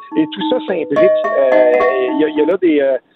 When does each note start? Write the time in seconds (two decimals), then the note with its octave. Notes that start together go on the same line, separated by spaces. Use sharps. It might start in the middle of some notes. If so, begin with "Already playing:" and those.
Already playing: G4
0.12 D#4
0.41 D#4
0.68 B4
0.96 G4 D#5
1.24 G4 E5
1.52 D#4 D#5 F#5
1.74 F#5
1.80 G4 E5
2.08 D#4
2.36 D#4